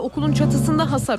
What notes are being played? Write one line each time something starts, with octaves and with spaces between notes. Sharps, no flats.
C#2 A#2